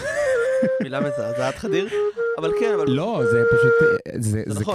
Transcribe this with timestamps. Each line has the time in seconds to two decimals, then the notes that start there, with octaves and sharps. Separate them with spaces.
0.15 D5
0.26 C5
0.35 A#4
0.45 C5
0.92 D5
1.66 G4
1.91 G#4
2.17 A#4
2.41 G#4
3.17 A#4